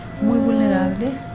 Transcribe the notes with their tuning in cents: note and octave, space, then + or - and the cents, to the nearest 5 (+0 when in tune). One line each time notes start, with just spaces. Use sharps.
C#4 -35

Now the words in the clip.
muy vulnerables.